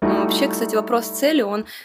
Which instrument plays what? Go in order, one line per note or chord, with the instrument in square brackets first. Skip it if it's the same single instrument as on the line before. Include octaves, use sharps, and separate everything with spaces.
[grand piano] G3 A3 D#4 E4 F#4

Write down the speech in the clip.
Вообще, кстати, вопрос цели, он,